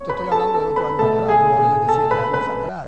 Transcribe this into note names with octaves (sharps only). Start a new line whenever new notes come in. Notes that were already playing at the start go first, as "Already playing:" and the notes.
Already playing: C#5 C#6
B4 B5
A4 A5
A4 A5
B4 B5
B2 A3 A4 A5
G#4 G#5
G#4 G#5
A4 A5
B4 B5
B4 B5